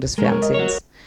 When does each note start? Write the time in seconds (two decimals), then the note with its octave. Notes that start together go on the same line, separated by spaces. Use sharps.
0.18 G#3 A#4
0.24 C#5
0.32 A#4
0.42 D#5
0.54 F#4 C#5